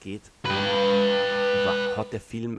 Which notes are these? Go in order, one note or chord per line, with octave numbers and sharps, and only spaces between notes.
B4 G5